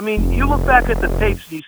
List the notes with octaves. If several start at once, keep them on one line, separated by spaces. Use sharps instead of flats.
F1